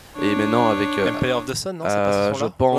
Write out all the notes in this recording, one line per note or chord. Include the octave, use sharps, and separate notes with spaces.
D4 C#5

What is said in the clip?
et maintenant avec. euh, Empire of the Sun, non euh, pas ce je pense.